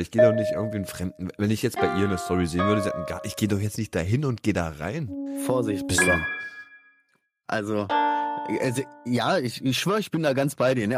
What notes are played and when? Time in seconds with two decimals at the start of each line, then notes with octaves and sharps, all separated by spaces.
0.19 D#5
1.76 F4 G4 F5
2.59 C#5 D#5 C#6 D#6
5.09 C#4
5.98 G#6 D7
7.90 A#3 D4